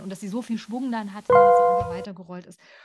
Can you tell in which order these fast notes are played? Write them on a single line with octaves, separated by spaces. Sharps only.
B4 C6 F5